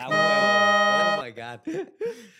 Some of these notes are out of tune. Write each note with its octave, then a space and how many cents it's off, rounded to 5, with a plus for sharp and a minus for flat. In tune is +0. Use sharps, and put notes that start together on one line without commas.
G#3 -35 D#5 +15